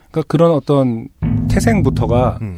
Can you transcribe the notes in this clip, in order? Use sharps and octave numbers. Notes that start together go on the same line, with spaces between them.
G#1 D2 A2 B3